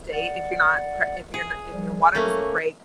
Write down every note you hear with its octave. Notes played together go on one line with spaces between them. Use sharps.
D5 F#5
G#4
F3 G3
F#3 A3 A#3 C#4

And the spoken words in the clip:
date. If you're not, if you're not, if your water doesn't break